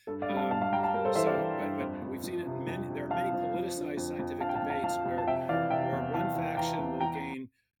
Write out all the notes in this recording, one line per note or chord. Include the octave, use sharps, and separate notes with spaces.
G2 A4
D5 F5
G3
F5 A5
G2 F5 A5
F5 A5
G3 G5 A#5
F5 A5
G3 A#4
A4 C5
E3 C5 E5
D5 F5
E3
G2
F2
F2
F3
C3
F2
C3
F3 F5 A5
F3
F2
D3
F2
F2
D3 F5 A5
G5
F5 A5
F2
F5 A5
F3 F5 A5
F2
A5
C3 E5 G5
E3 D5 F5
C3 E5 G5
E2
E3 F5 A5
E3
E3 G5 A#5
E2
E3 G5 A#5